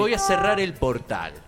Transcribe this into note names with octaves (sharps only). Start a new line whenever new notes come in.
G4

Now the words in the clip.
voy a cerrar el portal.